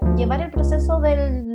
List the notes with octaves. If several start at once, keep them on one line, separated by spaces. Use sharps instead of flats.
D2 F3
C#2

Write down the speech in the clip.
llevar el proceso del